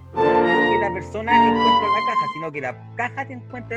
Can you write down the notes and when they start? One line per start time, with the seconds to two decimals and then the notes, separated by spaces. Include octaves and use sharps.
0.17 D3 F3 A#3 D4 A5
0.45 A#5
1.28 D3 G3 A#3 D4 A#5
1.56 B5
1.85 C6